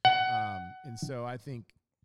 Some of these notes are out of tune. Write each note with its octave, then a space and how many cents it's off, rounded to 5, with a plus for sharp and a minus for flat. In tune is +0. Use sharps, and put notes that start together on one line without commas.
F#5 +20